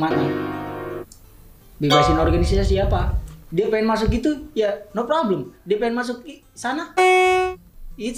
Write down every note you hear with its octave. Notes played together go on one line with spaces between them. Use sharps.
G1 C4 D#4 F4 F#4 A#4
B4 C#5 F#5 C6 D6 E6
F#4